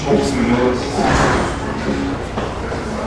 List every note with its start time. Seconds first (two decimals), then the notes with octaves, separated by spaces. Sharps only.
0.10 C#3 F3 G#3
0.97 C#3 F3 G#3
1.85 C#3 F3 G#3